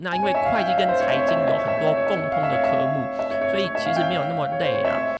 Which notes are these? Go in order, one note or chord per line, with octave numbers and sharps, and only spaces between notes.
G#5
C#5
E5
F5
G5
F5
E5
C5
C#5
E5
C#5
E5
C#5
E5
C#5
E5
C#5
E5
C#5
E5
C#5
F5
E5
C#5
E5
E5
C#5
C#5
C#5
C#5
E5
F5
G5
F5
C#5
C5
C#5
E5
C#5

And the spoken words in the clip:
那因为会计跟财经有很多共通的科目，所以其实没有那么累啦。